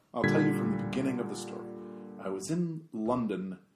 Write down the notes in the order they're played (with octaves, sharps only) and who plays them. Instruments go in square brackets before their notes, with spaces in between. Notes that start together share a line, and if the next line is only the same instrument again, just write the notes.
[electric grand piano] A#2 D3 G3 G#6 B6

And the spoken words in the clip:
I'll tell you from the beginning of the story. I was in London.